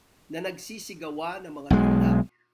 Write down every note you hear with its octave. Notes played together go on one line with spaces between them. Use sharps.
B1 G#3